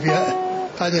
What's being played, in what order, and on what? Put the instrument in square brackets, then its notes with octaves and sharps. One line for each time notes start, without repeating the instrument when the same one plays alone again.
[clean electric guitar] F#4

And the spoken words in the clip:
في هذا